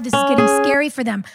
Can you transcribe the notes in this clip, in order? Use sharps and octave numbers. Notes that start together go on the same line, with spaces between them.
C#4
G#4